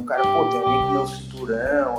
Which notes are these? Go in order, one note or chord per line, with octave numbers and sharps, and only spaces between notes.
G4
G4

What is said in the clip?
O cara, pô, tem alguém com o meu cinturão.